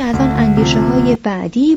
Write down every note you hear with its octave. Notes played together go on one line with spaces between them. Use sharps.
D2
C3 F3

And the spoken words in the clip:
از آن اندیشه های بعدی